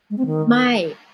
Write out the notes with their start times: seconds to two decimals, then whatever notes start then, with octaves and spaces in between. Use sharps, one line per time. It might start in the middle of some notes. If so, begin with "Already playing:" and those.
0.10 G#3
0.18 C4
0.25 D#3